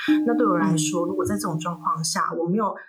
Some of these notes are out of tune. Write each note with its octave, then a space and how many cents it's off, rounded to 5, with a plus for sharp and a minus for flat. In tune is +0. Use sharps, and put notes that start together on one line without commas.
D#4 -35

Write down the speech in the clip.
那对我来说，如果在这种状况下，我没有